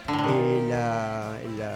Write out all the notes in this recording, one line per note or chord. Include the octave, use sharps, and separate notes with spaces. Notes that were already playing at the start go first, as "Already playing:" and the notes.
D3
A2
D3
D#3
A#2